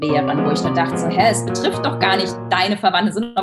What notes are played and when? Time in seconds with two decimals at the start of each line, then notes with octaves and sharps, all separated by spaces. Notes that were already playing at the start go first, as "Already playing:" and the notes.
0.02 D5
0.09 C3 C#5
0.28 D5
0.37 F3 G#3 B3
0.45 D#5
0.64 C3 D5
0.92 F3 G#3 B3
1.19 A#2
1.47 F#3 A#3
1.74 A#2 D#5
2.01 F#3 A#3
2.28 A#2